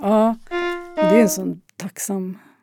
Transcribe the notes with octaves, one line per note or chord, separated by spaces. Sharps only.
F4
D#4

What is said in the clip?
Ja, det är en sån tacksam